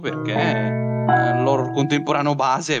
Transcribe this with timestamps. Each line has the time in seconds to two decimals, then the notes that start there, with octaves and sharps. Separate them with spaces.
0.07 B2 D#3
0.36 A3
1.09 E4 F#5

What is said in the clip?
perché eh, l'horror contemporaneo base